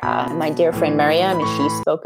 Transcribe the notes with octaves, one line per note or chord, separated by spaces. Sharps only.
B2 B5
A2 E3
B5
A2 E3 C#6
B5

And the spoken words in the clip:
uh, my dear friend Miriam, and she spoke